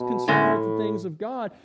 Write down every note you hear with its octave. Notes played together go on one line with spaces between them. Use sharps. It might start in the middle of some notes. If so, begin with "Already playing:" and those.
Already playing: B2
F#2 A2 D3 G#3 C#4 E4